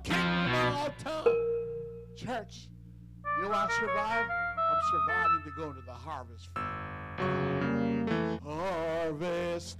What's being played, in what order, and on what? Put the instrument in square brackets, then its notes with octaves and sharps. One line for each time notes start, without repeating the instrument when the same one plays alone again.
[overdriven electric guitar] F2 F3
B2
[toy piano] A#4
[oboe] D5
E5
A#4
C#5
A#4
F5
E5
D#6
A4
E6
[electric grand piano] G1 E6
[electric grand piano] G1 F#3 C#6 [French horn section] C#3
[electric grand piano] C#3 [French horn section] G3 A#3
[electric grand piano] E3 A3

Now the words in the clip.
kingdoms, among all tongues. Church, you know why I survive? I'm surviving to go into the harvest field. Harvest